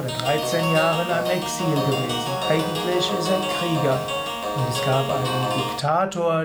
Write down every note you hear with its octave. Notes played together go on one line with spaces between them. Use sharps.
D#4
A#3 F5
D#5
B2
D#5
F#3 C#5
D#4 C#5
A#3
B2
D#3 D#5
A#3
F#3
G#2 D#5
D#3 F5
A#3 F#5
F#3 G#5
G#2 A#5
D#3 B4
A#3 G#4
F#3
G#2
D#3 F#4
C#4
F4
A#3
G#2
D#3
C#4
A#3
G#2
D#3
C#4 G#4
A#3
G#2
F3 F#4
G#2
F4
A#3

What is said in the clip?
oder dreizehn Jahre in einem Exil gewesen. Eigentlich ist er Krieger. Und es gab einen Diktator,